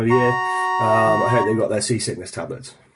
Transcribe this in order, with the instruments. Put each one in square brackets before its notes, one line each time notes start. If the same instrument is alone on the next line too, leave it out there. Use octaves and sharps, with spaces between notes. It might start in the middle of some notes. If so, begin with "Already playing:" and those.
[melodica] F#4 A#5